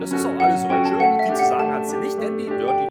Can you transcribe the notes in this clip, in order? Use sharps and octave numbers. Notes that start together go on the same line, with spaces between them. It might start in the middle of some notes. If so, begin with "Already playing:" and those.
Already playing: F#3 C#4
C#4 F#4 A4
F#3 F#5
F#5
C#4 F#4 A4 G5
A5
A3 F#5
E5
D4 G4
F#5
A3 A5
D4 G4
A3
D4 G4
G5